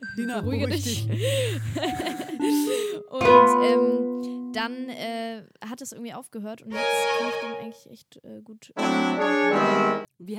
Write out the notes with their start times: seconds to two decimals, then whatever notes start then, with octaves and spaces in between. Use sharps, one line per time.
0.03 G6
0.43 G2
0.96 A2
1.82 F#5
2.40 D4
2.67 G#4
3.21 B3 F4
6.72 A#4 C#5 D#5 G#5
8.77 F#3 A3 C4 D4 E4
9.18 D4 G#4 C#5
9.49 D#3 G3 G#3 B3 C4 E4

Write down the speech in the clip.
Dina, beruhige dich. dich. und ähm, dann äh, hat es irgendwie aufgehört und jetzt kann ich dem eigentlich echt äh, gut standhalten so. Wie